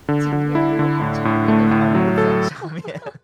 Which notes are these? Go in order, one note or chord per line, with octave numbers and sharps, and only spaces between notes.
D3
D3
E4
D3
A2
A2
A3
A2
F#3
A4